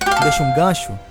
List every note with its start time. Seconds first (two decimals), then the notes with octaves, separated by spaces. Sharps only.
0.01 F#5
0.06 G4
0.11 F5
0.16 A4
0.22 F5